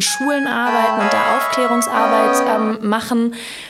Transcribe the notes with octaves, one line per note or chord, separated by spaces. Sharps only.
G#5
A3 G5 A5 B5
C#5 D#5 F5 G#5 B5 E6
E5 C#6
B3 C#4 D#5 G5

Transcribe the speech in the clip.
Schulen arbeiten und da Aufklärungsarbeit ähm, machen,